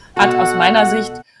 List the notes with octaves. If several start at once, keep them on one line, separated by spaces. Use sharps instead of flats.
B2 F#4 A4 F#5